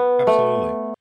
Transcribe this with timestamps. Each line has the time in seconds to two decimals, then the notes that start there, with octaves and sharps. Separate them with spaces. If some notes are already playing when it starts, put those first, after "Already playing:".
Already playing: B3
0.27 A3